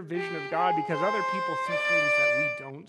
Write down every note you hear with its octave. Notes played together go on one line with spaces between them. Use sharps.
G4
G#4
C5
D5